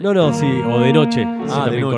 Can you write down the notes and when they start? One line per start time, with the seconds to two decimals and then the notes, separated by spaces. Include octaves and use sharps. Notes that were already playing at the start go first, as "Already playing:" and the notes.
0.21 G2 D#3 A#3 F4
1.40 D3 F#3 A3 A#3 C#4 F#4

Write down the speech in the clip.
No, no, sí, o de noche, si Ah, de también noche.